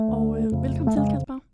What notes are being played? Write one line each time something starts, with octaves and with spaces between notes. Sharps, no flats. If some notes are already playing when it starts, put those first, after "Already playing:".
Already playing: A3
D2 D3
F2 C#3
A3
F2 C#3 G#3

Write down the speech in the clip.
Og øh, velkommen til, Kasper.